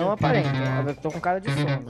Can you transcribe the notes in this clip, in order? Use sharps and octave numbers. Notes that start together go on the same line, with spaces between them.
D#3
D3
C#3
C3
C#3
D3
C#3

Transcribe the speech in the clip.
Não aparento. Eu tô com cara de sono.